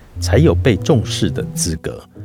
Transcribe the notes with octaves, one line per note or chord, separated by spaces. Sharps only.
F2
F2
G2
A2
A#2
C3
E3
E3